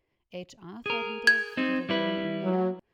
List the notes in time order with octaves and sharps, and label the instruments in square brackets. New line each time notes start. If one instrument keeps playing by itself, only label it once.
[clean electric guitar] G#4 A#4
[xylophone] G#6
[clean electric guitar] C4 D#4
G3 E4 B4
[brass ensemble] F#3